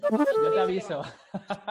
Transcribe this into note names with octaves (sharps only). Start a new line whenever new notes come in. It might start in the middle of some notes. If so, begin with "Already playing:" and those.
D5
A3
D4
C#5
A4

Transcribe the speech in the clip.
No, no te yo te aviso.